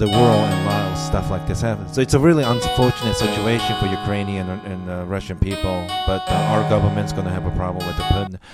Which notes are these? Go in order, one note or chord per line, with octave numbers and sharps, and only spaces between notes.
F#5
F#2 D#3 F#3 D#5
D#5
C#5
G#4
B4
F#4
G#4
B4
G#2 G#3 G#4
F#4
D#4
F#4
G#2 D#3 F#3
G#4
F#4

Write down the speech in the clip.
the world and allow stuff like this happen. So it's a really unfortunate situation for Ukrainian and, and uh, Russian people. But uh, our government's going to have a problem with the Putin.